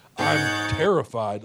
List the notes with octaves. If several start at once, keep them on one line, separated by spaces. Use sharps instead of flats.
G#2 D#4 G#4 A#4 C#5 F#5 G6 A6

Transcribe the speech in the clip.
I'm terrified.